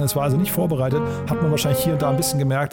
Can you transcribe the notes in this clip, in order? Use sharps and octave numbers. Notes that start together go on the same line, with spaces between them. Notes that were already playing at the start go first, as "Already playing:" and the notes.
Already playing: G#3
F2 C#3
F#2 C#3 A#3
A#3
D#2 C#3 C4
C4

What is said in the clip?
Es war also nicht vorbereitet. Hat man wahrscheinlich hier und da ein bisschen gemerkt.